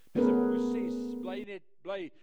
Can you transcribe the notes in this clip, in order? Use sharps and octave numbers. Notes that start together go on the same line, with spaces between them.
A3 B3 C#4 G#4 A#4 B4